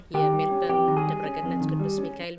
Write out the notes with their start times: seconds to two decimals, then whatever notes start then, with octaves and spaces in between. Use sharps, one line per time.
0.14 D#3 G4
0.33 G3
0.51 C#4
0.69 F2 G4
0.88 D#3
0.97 G#4
1.06 G3
1.24 C#4
1.43 F2
1.60 D#3
1.80 G3
1.98 C#4